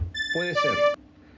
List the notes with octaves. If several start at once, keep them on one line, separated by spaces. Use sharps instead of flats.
A6
D5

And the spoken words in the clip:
Puede ser